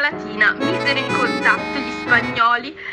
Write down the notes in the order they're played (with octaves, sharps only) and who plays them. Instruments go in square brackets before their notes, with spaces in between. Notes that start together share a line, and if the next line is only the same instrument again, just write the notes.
[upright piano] F#2 D#3 G#3 D#4 F#4
[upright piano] B2 A3 C#4 E4 [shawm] C#5
[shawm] B4
A4
B4
C#5
[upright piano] G#2 F#3 C#4 G#4 [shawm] B4
[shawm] A4
B4
[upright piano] D#2 D#3 G#3 [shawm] D#4
[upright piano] F#1 E2 B2 [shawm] E4
[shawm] F#4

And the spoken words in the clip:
Latina misero in contatto gli spagnoli